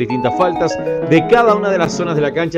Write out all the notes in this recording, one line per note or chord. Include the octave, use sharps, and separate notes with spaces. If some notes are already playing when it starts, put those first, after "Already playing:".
Already playing: G#3
B3 A5
F#5
D#4
G#5
D#4 F#5
C#5
D#3
B4
E3
F#5
G#3
B4
F#3 G#4
A3
C#3
F#1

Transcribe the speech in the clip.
distintas faltas de cada una de las zonas de la cancha